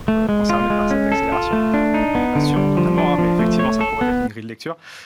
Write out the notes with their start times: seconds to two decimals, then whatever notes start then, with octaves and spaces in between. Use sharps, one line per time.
0.08 A3
0.29 G#3
0.50 F4
0.70 G#3
0.91 C#4
1.12 A4
1.32 F4
1.53 A3
1.74 D4
1.94 D#4
2.15 B3
2.35 D3
2.56 G3
2.77 F3
2.98 D4
3.18 F3
3.39 A3
3.59 C#5
3.81 A4
4.01 B3